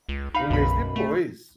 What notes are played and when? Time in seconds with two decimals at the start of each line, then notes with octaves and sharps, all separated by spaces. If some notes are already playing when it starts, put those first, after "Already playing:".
0.09 C#2
0.34 D#4 F5 B5
0.50 B1 F#2 B2 B5
0.96 A3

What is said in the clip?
um mês depois.